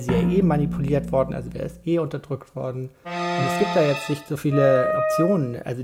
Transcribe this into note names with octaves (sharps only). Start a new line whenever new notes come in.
A#1 F3 A#3
F3 E5 A5 D#6
D#5